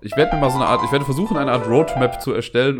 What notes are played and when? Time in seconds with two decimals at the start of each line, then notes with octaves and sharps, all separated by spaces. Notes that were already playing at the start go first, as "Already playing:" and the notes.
0.12 E5
0.20 F5
0.31 G5
0.44 A5
0.55 B5
0.67 C6
0.79 B5
1.26 A5
1.35 D5
1.44 G4
1.53 A4
1.61 B4
1.70 D5
1.80 E5
1.89 F5
1.97 G5